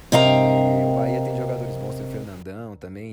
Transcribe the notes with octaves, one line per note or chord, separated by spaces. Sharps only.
C3 A#4 D#5 F5 G5 A#5